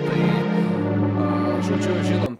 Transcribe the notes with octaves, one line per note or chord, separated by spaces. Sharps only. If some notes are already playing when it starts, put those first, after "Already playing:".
Already playing: D3 F3 G#3 A#4
G#2 F#3 D4